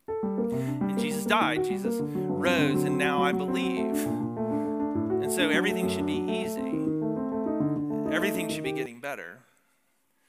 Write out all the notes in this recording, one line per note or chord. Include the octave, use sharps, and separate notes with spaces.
A4
G3
A#3
C3
D4
G3
A#3
G3
A#3
D#3
F#4
G3
A#3
D3
F#3
G2
C4
D3
F#3
C4
F#4
F#3
F#3
C4
F#4
A3
D4
A#2
A#2
A3
D4
A3
D4
A2
F#4
A3
D4
F#3
A3
F#2
D4
F#3
A3
A3
C4
D#3
D#3
A3
C4
A3
D#4
D3
D3
A3
D#4
A3
D#4
D#3
G4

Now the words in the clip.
And Jesus died, Jesus rose, and now I believe. And so everything should be easy. Everything should be getting better.